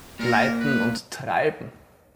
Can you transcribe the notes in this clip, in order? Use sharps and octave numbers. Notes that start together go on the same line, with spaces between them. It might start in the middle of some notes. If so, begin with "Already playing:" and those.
A#2 A#4
B4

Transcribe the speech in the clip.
leiten und treiben.